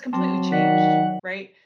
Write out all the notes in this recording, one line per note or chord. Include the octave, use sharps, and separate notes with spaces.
F#3 C4 A5 C6
D#3 D5 F#5 B6